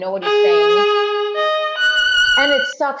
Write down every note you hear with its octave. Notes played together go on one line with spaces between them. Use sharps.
G#4
D#5
F#6